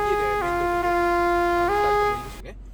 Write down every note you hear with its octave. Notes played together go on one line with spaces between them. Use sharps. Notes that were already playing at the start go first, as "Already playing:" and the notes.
Already playing: G#4
F4
F4
G#4